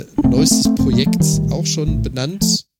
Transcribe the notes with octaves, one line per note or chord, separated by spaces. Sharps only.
D4
F1 F2 C3 A3 C4
A3 C4
A3 C4
A3 C4
F1 F2 C3 A3 C4
G3 A#3
F3 A3
D#3 G3
A#1 A2
A#1 A2
F3 A3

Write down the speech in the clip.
neuestes Projekt auch schon benannt.